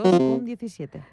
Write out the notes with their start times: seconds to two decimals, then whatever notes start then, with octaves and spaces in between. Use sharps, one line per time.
0.04 F#3
0.12 F3
0.19 C3